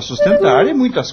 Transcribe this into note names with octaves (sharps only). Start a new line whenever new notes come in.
D5
D5
G4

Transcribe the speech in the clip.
sustentar e muitas